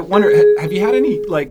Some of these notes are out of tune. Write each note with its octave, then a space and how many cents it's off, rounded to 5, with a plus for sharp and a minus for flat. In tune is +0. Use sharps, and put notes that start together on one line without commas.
G#4 +5
G#4 +10